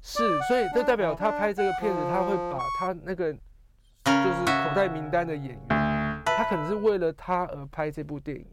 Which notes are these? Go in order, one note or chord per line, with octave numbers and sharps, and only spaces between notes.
D5
F#5
D4
E3
D4
F#5
F3
C#6
C#3 C#4 A#4
C#4 F#4 E5
D2
B4 E5 A5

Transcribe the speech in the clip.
是，所以这代表他拍这个片子，他会把他那个就是口袋名单的演员，他可能是为了他而拍这部电影。